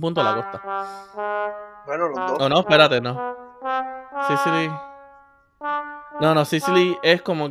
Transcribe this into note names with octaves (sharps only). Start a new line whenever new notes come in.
G3
G3
G#3
F#3
G#3
B3
C4
C#4
D4
D4
C#4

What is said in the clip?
punto de la costa. Bueno, los dos. Oh, no, espérate, no. Sicily. No, no, Sicily es como